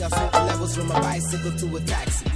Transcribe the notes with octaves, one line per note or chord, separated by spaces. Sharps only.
F3 G#4
D#3 A4 E5
E4
A3 C#4 A4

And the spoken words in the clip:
I switch levels from a bicycle to a taxi.